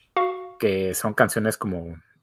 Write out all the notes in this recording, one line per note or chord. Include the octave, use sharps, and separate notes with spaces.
F#4 F5 C#6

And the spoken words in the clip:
que son canciones como